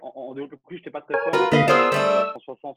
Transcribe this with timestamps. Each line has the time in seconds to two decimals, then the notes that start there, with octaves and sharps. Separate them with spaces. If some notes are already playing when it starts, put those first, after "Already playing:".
1.14 A#4 C#5 G#5
1.33 F4 F#4 A#4 B4
1.52 D3 G#3 A#3 B4 D#5 F5 B5
1.68 B3 D4 F4 G#4 A#4 C5 E6
1.92 G3 A3 D4